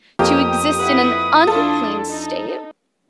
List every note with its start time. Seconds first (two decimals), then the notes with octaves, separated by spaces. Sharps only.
0.19 F2 A#3 G4 D#6
0.78 E4 B4 F#5
1.47 D4 E4 F4 A4
2.08 D#4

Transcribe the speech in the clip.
to exist in an unclean state